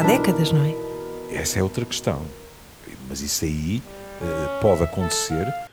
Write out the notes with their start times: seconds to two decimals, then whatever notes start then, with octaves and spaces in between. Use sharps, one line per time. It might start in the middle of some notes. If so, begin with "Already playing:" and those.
0.01 B2 E3 D4 D#4 A#4 B4 E5
3.85 G3
4.21 C#4
4.65 E5
5.00 A4
5.30 F5